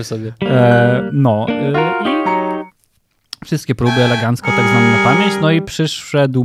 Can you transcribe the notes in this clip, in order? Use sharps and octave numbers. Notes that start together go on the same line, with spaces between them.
G3 A#3
F#6
A#3 D4
F4 F#4 A#4
D#4 G4 C#5
F#3 A#5 C#7
A3 G5 G#5
G3 G#4 A#4 C#7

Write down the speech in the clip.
nie? sobie. E, no y, i Wszystkie próby elegancko, tak znane na pamięć. No i przyszedł